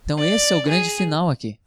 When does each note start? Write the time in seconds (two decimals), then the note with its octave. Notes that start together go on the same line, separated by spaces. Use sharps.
0.18 D5
0.69 G#4